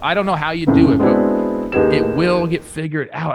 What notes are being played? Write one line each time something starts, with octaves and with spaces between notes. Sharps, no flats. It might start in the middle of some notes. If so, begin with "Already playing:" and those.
F#1 C2 F2 A2 C#3
G#3 B3 C4 D4 E4 F#4
D#2 D#4 G4 G#4 B4 E7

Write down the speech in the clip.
I don't know how you do it, but it will get figured out.